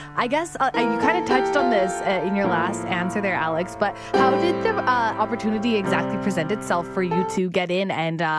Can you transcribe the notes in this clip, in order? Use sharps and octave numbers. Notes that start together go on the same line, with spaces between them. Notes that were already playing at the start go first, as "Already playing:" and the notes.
Already playing: D3
E3 A#3 A#4
A4
G4
F4
A2 F3 A#3
A2 G3 C4 G4
C3 G3 C4
A4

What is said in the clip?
I guess uh, you kind of touched on this uh, in your last answer there, Alex. But how did the uh, opportunity exactly present itself for you to get in and